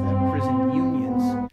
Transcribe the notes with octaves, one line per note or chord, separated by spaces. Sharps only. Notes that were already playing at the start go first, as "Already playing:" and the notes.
Already playing: G2 C4
G#2
B3